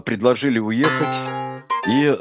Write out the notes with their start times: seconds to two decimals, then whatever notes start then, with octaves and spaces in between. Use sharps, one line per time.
0.84 C3 A5 C#6
1.00 A4 G5
1.25 A#4 G#5
1.70 A#3 C6
1.83 G4 D#5 A5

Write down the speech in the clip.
предложили уехать и